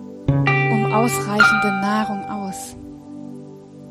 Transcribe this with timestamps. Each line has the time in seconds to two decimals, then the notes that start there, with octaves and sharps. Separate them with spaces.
0.28 C#3
0.47 G4
1.40 G5 D#6 F6